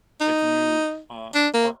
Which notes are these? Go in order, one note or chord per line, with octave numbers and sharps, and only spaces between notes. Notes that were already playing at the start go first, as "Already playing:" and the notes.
D#4
D4
A#3